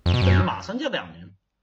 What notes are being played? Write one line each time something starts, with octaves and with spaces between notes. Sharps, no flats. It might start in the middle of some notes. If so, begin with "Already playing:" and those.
F2
B2
F#2